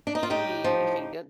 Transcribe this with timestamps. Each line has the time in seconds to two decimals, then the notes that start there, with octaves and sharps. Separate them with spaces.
0.07 D4
0.15 D#4
0.23 F4
0.30 A2 D#4 G4
0.64 F3